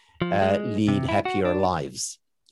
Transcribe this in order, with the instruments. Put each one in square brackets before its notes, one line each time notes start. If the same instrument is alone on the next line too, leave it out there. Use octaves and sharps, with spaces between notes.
[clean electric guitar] F3
G#3
C3
E4
F#4
D4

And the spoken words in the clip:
uh, lead happier lives.